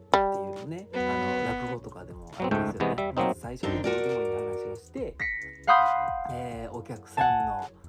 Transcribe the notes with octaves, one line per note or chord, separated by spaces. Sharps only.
G3
F#3 B3 B4
F#3 B3 C4
C#2 G#2 A3 G5
E2 C3 G#3 B3
G3 E5
F#3 A#3 C4 D#4
F#2 C4 D4 D#4
F#4 A#4 D5
A#6 B6 C#7
F5 F#5 B5 C6 D#6 G6
F#5 G#5 A5